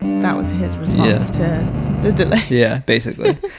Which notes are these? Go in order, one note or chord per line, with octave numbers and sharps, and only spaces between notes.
G3 D4
F2
B1 A2 F#3 G3
C#2 A#2 D3
A1 B2 F#3
F#1 D2 B2